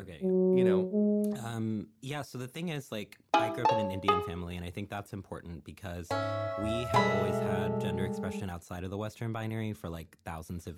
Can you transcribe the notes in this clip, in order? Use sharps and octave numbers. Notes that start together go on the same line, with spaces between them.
F#3
G#3
G3 E4 G#5
C#5 A5
G#4
G#2 C#4 E5
E2
B2 G3 G#3 G#4 A4 B5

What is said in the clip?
Okay, yeah. You know, Um, yeah, so the thing is, like, I grew up in an Indian family, and I think that's important because we have always had gender expression outside of the Western binary for like thousands of